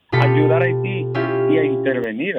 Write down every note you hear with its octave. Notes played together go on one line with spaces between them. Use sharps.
B2 F4 G4 A4 B6
C#4 E4 F4 G4